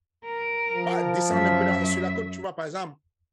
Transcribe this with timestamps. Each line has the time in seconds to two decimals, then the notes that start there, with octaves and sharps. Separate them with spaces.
0.25 A#4
0.73 F3
1.28 F#2 E5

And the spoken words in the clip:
bah, descendent un peu dans- sur la côte. Tu vois, par exemple,